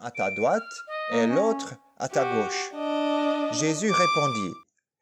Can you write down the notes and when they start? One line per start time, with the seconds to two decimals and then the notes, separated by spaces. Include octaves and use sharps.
0.15 D7
0.55 F6
0.87 D#5
1.11 A#3
1.29 C#4
2.12 F#4 G4
2.74 D4 D#5
3.90 D6